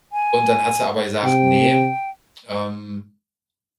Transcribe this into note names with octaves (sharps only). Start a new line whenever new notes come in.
G#5
C3 G5